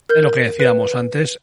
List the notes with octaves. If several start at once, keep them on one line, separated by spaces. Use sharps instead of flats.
A#4 G6
B4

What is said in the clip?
Es lo que decíamos antes,